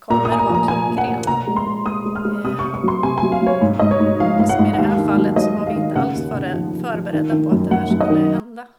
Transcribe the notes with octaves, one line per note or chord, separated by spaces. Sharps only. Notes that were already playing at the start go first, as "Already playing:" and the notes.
A#2 A#5
D#6
A#2 G#5
A#5
F3
A#5
F3 G#5
A#2
F#5
A#2
A#2 A#5
G#3
C6
G#3
G#3 D#6
G#3
F6
G#3
C3 D#6
C#6
C3
C#6
F#3 C6
C3 G#5
F#3 G#5
F5
F#3 C#5
G#2
G#2 D#5
C#5
G#2
F3 F5
G#2 F5
F#5
G#2
F#5
D#2 F5
D#3
F#3
F#3 D#5
D#2
F5
D#3
C#3 F#5
D#2
C#3
F3
F3
F3
D#3
D#3
F#2
F#2 F#5
F#2
D#5
D#3